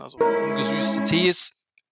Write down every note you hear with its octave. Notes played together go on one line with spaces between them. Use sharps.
G#3 C#4 E4 A#4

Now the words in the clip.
Also ungesüßte Tees,